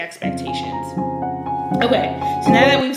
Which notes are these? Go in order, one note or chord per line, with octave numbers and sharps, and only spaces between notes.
F2 C#3 F3 F5
G#5
G#5
A#5
F2 C#3 F3 G#5
F#5
G#5
F2 C#3 F3 F#5
F#5
G#5
F2 C#3 F3 G#5
C#5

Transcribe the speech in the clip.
expectations. Okay, so now that we've